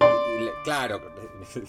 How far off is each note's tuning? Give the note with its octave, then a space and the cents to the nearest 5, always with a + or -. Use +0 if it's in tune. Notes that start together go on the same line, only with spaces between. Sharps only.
D5 +0 C6 +0